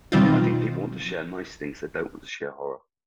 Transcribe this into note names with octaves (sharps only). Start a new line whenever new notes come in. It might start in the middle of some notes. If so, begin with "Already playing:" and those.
B2 D#3 G3 C4 D#4 F4